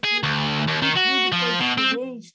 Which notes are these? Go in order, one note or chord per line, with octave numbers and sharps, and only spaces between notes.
G#4
D2
D#2
D#3
F#4
F3
B2
C4